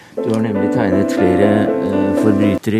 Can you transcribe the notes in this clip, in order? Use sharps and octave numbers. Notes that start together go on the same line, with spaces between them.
A3 C4
B3 D4
C4 E4
D4 F4
D4
C4 E4
A3 C4
B3 D4
C4 E4
C4 E4